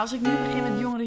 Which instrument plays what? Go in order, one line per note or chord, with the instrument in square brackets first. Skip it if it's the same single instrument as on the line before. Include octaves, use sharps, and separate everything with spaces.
[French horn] C#3 [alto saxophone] B3 [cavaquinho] G#4